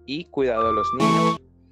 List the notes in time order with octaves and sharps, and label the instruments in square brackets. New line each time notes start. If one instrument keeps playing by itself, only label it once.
[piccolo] D6
[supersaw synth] E3 A3 [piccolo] C#6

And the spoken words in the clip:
y cuidado de los niños.